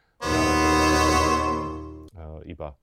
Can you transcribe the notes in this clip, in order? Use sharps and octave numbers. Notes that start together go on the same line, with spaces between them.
D#2 A#2 B3 C5 C#5